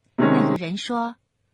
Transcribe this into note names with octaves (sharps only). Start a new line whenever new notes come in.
C3 D#3 G#3 C#4